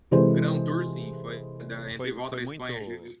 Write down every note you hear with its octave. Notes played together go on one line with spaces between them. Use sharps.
C3 E3 G#3 G#4 A4 C5